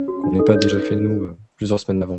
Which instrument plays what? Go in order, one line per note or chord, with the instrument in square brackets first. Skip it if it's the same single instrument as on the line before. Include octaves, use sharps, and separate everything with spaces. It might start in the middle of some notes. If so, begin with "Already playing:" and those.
Already playing: [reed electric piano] C#4
[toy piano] F#4
D4
[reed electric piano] D#4 [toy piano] A4
[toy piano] C#5
B4